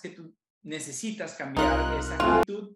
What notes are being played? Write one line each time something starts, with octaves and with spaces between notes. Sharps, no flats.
C2 D#4 F4 A#4 F#6
F2 F3 G#3 A3 C4 F4 F#4